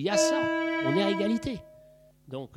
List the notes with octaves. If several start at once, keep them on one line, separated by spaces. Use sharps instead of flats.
E4 D#5 E7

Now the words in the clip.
y a ça, on est à égalité. Donc